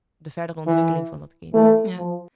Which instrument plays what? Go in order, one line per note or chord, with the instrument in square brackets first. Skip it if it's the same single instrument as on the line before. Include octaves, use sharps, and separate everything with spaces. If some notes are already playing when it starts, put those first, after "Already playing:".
[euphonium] E3
[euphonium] E3 [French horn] A3
[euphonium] F3